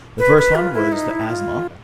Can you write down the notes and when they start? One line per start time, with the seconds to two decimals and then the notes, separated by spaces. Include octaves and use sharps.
0.18 B4
0.37 B4
0.55 F4
0.73 E4
0.92 D#4
1.10 E4
1.28 F4